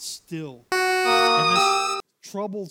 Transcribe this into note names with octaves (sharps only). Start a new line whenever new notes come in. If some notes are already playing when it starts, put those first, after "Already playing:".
F#4
A#3 D#6
G4 E6